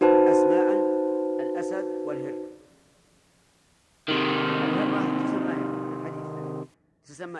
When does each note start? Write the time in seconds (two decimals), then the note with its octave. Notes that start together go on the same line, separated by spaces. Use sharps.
0.01 D#4 F#4 B4 C5 A5
4.08 C3 D#3